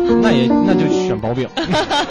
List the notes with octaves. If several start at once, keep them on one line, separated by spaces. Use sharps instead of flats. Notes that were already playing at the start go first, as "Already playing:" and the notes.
Already playing: F4
A#3
A#3
D4
F#3
F#3